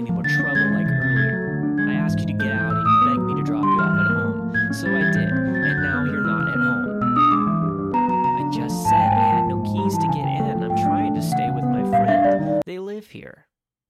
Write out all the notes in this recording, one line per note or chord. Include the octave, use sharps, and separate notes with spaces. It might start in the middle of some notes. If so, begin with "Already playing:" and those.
Already playing: A#3
F3
D3 A6
C#4
G#3 G#6
E3
C3 A6
C3 A6
A3 G#6
F#3
D3
D4
G#3 G#6
E3
G#2
G#2
A3 G6
E3
A2 E6
A2 D#6
B3
F#3
D3
D4
G3 C6
E3 F6
G#2
A#3
A3
F3
A2 G#6
C#4
G3 A6
E3 G#6
A2 G6
C4
F#3
A6
D3 G#6
G6
F#2 F#6
B3 F6
G#3 F6
E3 E6
C#3 F6
B3
B3
G#3
B2 E6
D4 D#6
G#3 D6
E3
G2
G2
B3 A#5
F#3 A#5
C#3 A#5
D4
A3
F3
G#2 A5
G#5
G#2 G5
G#5
A#3 A5
F3
G#2
G#2
G3 A#5
E3 A5
C#3 G#5
C#3 G5
A3
F3
G#2 G5
D4
A3
E3
C#3 F#5
C#3
B3
G3
A#2 F5
D4 E5
G3 D5
D#3